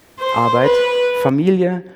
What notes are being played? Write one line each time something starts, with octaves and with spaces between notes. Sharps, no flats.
C5
B4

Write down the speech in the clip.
Arbeit, Familie,